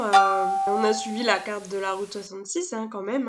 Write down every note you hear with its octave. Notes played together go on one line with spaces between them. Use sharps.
G5 D6 E6 F6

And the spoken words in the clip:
euh, on a suivi la carte de la route 66 hein, quand même.